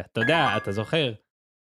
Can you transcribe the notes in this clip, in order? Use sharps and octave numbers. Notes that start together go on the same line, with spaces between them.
G#6
C7
B5
C6
D6